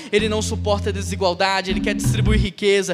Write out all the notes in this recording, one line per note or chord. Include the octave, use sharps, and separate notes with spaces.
F2
G#3 C#4
F2 B2
B1 A#2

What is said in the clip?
Ele não suporta desigualdade, Ele quer distribuir riqueza.